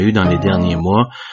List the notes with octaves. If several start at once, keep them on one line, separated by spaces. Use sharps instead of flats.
C#3 D#5
A3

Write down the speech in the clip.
eus dans les derniers mois,